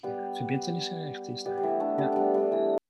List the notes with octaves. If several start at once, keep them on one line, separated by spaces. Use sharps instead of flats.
G3 B3
G3 B3
G3
E3 A3
A3 D4
G3 B3
G3 B3 D4
G3
E3